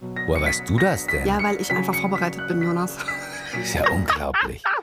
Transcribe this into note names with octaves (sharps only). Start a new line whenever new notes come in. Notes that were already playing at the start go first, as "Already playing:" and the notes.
Already playing: B2 F#3
A#6
C#7
B6
A#6
B6
C#7
C#3 F#3 B6
C#7
B6
F#6
B6
B6
A#2 F#3 B6
A#6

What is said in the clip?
Woher weißt du das denn? ja, weil ich einfach vorbereitet bin, Jonas. Ist ja unglaublich.